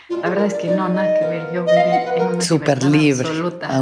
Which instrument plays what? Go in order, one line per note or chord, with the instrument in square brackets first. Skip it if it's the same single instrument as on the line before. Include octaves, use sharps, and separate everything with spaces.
[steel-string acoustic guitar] A#2 G#3 D4 [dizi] F4
[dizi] G#4
A#4
D5
[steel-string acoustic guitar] G#3 D#4 G#4 [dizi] D5
[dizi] D#5
[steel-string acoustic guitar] F3 B3 F4 A#4
[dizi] D#5
[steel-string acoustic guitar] F3 B3 F4 G#4 [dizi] F5
[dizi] F#5
B4
A#4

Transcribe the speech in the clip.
la verdad es que no, nada que ver. Yo viví en una Súper libre, absoluta.